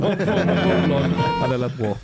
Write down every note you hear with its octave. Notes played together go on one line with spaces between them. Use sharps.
F2 C#3 E3 A3
D5
A#4